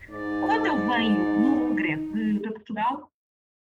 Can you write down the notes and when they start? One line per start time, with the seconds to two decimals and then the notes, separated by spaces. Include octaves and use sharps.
0.11 G#2 D#4 D5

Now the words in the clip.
Quando eu venho no regresso de, de Portugal,